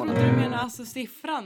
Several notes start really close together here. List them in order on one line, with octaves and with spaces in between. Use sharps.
A#3 F#3 B2 G#3 D#3